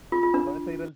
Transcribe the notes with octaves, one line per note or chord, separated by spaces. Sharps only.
F4
F4
D4